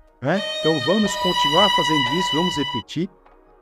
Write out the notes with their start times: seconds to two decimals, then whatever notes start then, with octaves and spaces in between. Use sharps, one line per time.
0.35 D#5
1.08 B5
2.07 B5